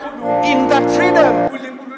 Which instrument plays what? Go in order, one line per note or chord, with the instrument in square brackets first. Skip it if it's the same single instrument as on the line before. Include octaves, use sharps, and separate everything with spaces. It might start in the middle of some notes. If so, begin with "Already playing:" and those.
[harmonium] A#2 F3 A#3 D4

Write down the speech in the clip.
in that freedom.